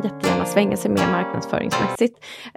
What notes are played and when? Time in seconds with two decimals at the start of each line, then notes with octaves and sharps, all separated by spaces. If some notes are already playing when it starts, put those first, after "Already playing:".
Already playing: D3 C#4
0.23 F3 A#3 D4
0.97 G3 A#3 C#4
1.71 B2 G3 C4 F4 A4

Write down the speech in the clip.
jättegärna svänger sig med marknadsföringsmässigt.